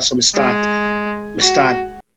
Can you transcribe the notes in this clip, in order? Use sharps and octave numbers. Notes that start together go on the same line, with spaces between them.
G#3
F#4